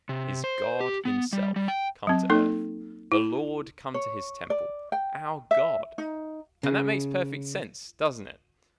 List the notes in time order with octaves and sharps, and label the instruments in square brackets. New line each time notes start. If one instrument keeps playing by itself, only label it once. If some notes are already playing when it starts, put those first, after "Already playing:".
[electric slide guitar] C3
C5
G4
B3
G3
G3
G5
[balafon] F#3 C4
A#3 D#4 A4
E4
[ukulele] C#5
D5
G5
E5
D#4
[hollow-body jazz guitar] C#3